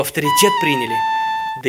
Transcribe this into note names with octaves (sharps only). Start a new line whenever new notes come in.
B5
A#5
A5